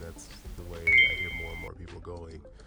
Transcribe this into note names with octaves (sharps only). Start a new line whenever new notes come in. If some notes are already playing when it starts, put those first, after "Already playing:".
C#7
C7
G7